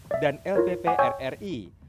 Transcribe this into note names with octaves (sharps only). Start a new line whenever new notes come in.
D5 E5
E4 F4 A#4 C#5
F#5 G#5 D6
C#5 G5 G#5 C#6 E6 G6